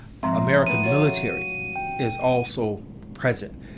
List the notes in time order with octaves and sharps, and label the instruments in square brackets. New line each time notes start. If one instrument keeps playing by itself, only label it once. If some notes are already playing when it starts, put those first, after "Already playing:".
[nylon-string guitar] G#2 [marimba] F3 C4 [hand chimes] E5 A#5 C6
[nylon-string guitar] E3 B3 [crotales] D#7
[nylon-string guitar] F4 F#4 C#5
[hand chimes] G5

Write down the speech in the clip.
American military is also present